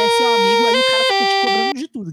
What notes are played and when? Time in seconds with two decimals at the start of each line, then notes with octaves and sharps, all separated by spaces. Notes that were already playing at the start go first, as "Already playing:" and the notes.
Already playing: A#4
0.74 C5
1.10 G4
1.47 G4